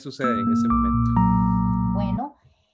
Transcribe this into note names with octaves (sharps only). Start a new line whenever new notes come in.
A#3 E6
A#3
B1 D6
A#2
F#3 A#5